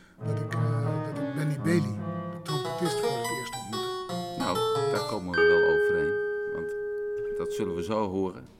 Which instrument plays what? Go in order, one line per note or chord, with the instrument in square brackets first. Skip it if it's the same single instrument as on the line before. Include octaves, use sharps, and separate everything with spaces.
[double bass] A2 D#3
A#2 E3
D#3
C#4 D4
G#2
E3 F3
[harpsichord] F#4
E3
G#4
A#3
B5
G5
F#4
F3
C#4
A4
C#3
D4
[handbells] G#4 G6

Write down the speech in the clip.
dat ik, dat ik Benny Bailey, de trompetist, voor het eerst ontmoette. Nou, daar komen we wel overeen. Want dat zullen we zo horen.